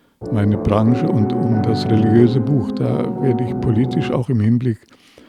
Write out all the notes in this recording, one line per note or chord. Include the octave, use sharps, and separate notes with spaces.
A1 A2 F3 A3 D4
A1 A2 F3 A3 D4
B2 G#3 C#4 F#4
B2 G#3 C#4 F#4
G2 D3 F#3 B3
G2 D3 F#3 B3
B2 G#3 C4
B2 G#3 C4
B2 F#3 A#3 C#4
B2 F#3 A#3 C#4
C#2 B2 F#3
C#2 B2 F#3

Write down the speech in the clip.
meine Branche und um das religiöse Buch. Da werde ich politisch auch im Hinblick